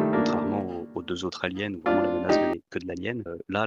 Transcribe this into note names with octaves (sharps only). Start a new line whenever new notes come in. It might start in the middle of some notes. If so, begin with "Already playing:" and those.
Already playing: D#3 G3 A3
A#3 D4
D4 F4
D#4 G4